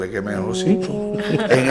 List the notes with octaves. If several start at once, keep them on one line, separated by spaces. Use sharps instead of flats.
F#3
G#3